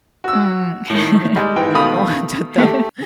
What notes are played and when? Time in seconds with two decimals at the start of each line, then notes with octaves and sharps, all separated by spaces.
0.24 F#4 E6
0.90 A2 D#3
1.35 G3 G#3
1.56 G#2 E3 G5
1.73 B2 D#3 A3 F5 B5 D#6
2.58 A3 G4